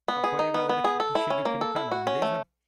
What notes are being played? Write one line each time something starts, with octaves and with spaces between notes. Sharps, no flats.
B3
G#4
D#4
B3
B3
G#4
A4
E4
C#4
A#3
A4
E4
F#4
C#4
A3